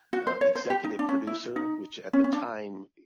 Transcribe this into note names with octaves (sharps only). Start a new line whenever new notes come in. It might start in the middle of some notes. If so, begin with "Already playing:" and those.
F#4
C5
C#5
C5
G4
D#4
D4
C#4
E4
D#4
C#4
C#4
D4